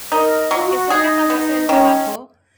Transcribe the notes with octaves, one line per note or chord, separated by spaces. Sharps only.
D#4 A#4
F#3 F4
F#4
D#4 G#4
B3
D#3 C#4